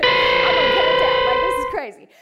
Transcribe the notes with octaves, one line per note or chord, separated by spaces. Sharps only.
B4 C5